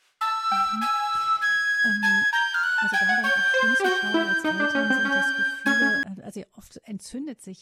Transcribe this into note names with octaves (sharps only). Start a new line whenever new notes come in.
A5 E6
G5
G#5 E6
G#6
A5 G#6
A#5 G6
F6
F#6
A5
G5 G#6
F#5
C#5 G6
C5
G4
F#4 G6
E4
D#4 G6
D4
C#4
C4
C#4
C#4 G#6
C#4